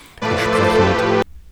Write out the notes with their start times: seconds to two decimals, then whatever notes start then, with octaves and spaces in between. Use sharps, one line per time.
0.21 A2 F3 A3 B4 D5
0.52 A4 C5
0.82 A2 F3 A3 G4 B4